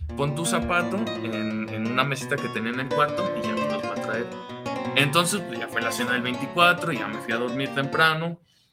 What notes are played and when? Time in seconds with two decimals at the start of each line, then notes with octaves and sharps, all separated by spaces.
0.09 A#2
0.27 G3
0.45 A#3
0.62 A#2
0.80 A2 D5
0.98 F3
1.07 D#5
1.15 A2
1.32 A2 D#5
1.50 A2
1.68 A2
1.85 G#3 D#5
2.03 B2
2.21 B2
2.38 B2 C#5
2.56 B2
2.73 B2
2.91 D3 B4
3.08 D3
3.18 C5
3.26 F3
3.44 A3 C5
3.57 C5
3.61 D3
3.70 G4
3.79 D3 F4
3.96 B2 C4
4.14 F#3
4.32 B3
4.49 B2
4.66 F#3 C#4
4.76 C4
4.85 B2
5.02 C3
5.20 A3
5.37 F3
5.55 C3 C#4
5.72 F3
5.81 C4
5.90 A3
5.99 B3
6.07 F#3 C4
6.25 A3
6.34 C#4
6.43 F#3
6.60 C#3 D4
6.77 C#3 D4
6.95 C#3 E4
7.13 F3 F4
7.30 F3 F#4
7.48 D3 F#4
7.66 A#3 G4
7.83 F3
7.92 A4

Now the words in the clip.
Pon tu zapato en, en una mesita que tenía en el cuarto y ya te los voy a traer. Entonces, pues ya fue la cena del 24, ya me fui a dormir temprano